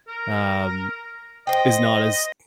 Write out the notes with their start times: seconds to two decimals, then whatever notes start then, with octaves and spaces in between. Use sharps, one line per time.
0.08 A#4
1.47 C5 D#5 G5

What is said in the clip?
um, is not as